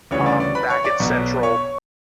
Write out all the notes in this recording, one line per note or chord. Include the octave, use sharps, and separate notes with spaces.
D2 C#3 E3 G3 C#5 C#6
D5
D5
B4 B5
C#5 C#6
D5 D6
B1 B2 F#3
C#5 C#6